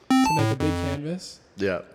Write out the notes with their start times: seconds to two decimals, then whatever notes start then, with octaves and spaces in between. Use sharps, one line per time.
0.11 C4
0.26 A5
0.39 A2
0.60 F2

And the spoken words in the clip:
to make a big canvas Yeah.